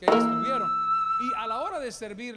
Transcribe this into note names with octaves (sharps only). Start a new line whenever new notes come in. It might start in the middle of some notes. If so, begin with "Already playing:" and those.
E3 A#3 E6